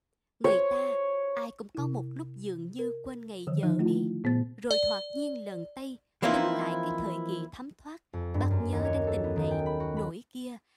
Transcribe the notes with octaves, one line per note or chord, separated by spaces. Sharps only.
C#5
C3 E4
A#4
D3 D#3 F3
F3 D#4
A3 E4 F4
A#2 B3 C5 A6
D5
E3 F3 A#3 C4 D#4 E4
F2
G2
F#2
D#2
C#5
A4
B3
D#3
G5
B5
F#4
B5